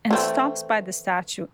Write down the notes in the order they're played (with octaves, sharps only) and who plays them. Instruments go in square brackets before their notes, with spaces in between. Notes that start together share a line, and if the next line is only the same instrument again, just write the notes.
[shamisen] E3 A3 C4